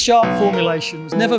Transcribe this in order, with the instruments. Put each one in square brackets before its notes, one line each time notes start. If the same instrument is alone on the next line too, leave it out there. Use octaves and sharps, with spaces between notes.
[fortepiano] B1
A#4
E3